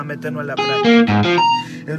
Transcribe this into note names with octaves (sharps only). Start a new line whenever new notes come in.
G#4
A#3
G#2
F3
A#5